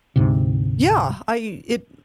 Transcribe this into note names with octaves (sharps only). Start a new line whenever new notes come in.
D2 G#2 C3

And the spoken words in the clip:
Yeah, I it